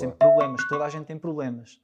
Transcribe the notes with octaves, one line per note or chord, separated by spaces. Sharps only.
E5
C#6
F#6
C#6